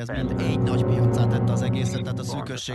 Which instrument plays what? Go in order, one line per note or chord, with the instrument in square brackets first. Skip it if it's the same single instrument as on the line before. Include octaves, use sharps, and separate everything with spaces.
[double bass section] F1 A#1 G#2 B2 F#3 C4